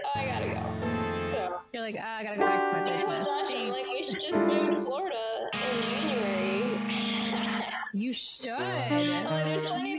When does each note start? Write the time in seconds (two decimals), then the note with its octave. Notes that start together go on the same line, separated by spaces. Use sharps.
0.15 F2 A2 D#3 A3
0.82 A#3 C4 G#4 A4 B4
2.38 D4 F#4 G4 C6
4.32 G3 G#3 D4 E4 F4 A4
5.54 G#3 A#3
8.58 B2
8.90 D4
9.29 D#3